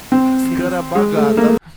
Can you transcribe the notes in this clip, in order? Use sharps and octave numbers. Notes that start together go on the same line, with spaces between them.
C4
G#3
A3
A#3